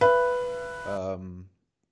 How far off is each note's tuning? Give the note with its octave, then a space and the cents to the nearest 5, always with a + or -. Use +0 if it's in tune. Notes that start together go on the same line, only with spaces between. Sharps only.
B4 +0 E5 +40